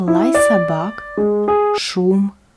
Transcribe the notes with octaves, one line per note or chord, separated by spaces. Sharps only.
E4
D5
G#3
G#4